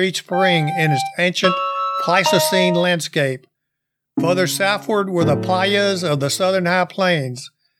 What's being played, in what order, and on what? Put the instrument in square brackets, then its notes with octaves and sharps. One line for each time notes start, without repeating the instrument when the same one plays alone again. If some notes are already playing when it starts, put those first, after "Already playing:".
[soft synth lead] G5
[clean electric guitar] C#5 [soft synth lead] E6
[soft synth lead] D#5 [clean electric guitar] A#5
[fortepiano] C#3
A2 F#3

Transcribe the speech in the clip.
each spring in its ancient Pleistocene landscape. Further southward were the playas of the southern high plains.